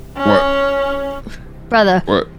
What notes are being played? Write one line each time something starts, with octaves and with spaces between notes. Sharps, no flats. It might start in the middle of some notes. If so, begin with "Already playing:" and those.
C#4